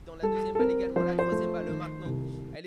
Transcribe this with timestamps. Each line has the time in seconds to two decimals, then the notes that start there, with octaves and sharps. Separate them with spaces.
0.22 G3 A4
0.55 A4
0.59 C4 A#4
0.96 F3 C5
1.19 C5
1.32 A3
1.69 D#3
2.06 C2